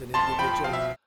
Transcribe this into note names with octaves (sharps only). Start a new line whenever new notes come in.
F2 A5 C6
F3 G5 B5
B2 F5
E5